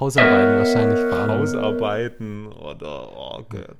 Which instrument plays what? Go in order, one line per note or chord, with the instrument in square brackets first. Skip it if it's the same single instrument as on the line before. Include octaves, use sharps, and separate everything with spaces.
[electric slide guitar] B3 A#4 B4 C#5 D#5 E5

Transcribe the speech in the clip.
Hausarbeiten wahrscheinlich vor allem. Hausarbeiten oder, oh Gott.